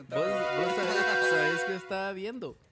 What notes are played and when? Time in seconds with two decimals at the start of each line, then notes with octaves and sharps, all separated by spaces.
0.12 F#4 B4 D#5 F5
0.95 G6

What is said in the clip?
Vos, vos sabés, sabés que estaba viendo.